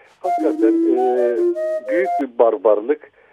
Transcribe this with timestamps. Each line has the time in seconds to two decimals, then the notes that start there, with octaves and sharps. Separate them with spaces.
0.25 F5
0.39 D#4
0.58 E4
0.96 F#5
1.16 D5
1.36 F4
1.55 D#5
1.87 C5
2.04 F5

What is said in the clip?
hakikaten e, büyük bir barbarlık.